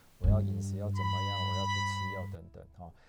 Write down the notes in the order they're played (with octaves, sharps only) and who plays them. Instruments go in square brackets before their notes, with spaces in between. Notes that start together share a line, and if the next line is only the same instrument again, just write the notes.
[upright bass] G2
[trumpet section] B5